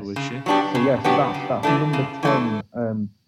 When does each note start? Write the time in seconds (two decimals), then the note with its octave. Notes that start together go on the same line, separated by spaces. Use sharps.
0.16 C#3
0.46 F#3 B3 D4 G4
0.75 C#3
1.04 F#3 B3 D4 G4
1.34 C#3
1.63 E3 A3 D4
1.93 C#3
2.23 E3 A3 D4